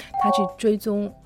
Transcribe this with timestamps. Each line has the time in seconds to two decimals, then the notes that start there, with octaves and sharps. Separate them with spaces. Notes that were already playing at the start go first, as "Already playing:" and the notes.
0.14 G5
0.18 F#5
0.21 C#6
0.25 A5
0.29 C#5